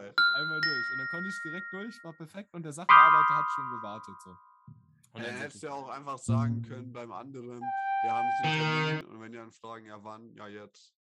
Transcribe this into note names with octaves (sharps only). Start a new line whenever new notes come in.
F6
A#6
B5 C6 D6 D#6 F6 G6
A#2
G5
D#3